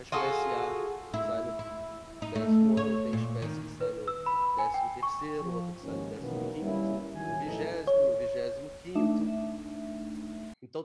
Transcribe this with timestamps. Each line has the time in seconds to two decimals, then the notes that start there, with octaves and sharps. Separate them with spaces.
0.12 F4 F#4 G#4 A4
1.14 E4
1.59 E4
2.22 D#4
2.35 A3
2.77 C#5
3.13 A#2
3.42 D#3
3.81 B4
4.08 E6
4.26 B5
4.59 G#5
4.74 G5
5.03 C#6
5.40 F3
5.82 D#2 G#2 C#4
6.22 B2 D#3 E3 F#3 A#3 B3
6.62 G3 A#3 C#4 E4
7.15 D#3 E3 F#3 G#5
7.45 A1 E3 F3 D#4 A4
7.87 C#5
8.95 A3 D4 D#4 E5